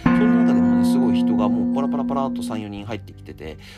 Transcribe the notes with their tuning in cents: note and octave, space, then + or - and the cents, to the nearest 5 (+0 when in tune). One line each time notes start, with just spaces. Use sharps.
F3 +0 B3 -35